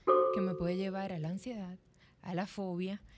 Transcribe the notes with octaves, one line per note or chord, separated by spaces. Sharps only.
F#4 A4 C5 D6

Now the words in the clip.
que me puede llevar a la ansiedad, a la fobia,